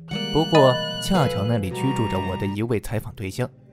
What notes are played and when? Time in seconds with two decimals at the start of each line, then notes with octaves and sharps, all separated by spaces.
0.11 D#3 G3 G#3 A#3 D5 F#5 F#6
0.55 D#5 B5 A6
1.14 F3 A4 B4 F5 G#5
1.71 B2 G3 F#4 A#5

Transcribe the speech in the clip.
不过恰巧那里居住着我的一位采访对象，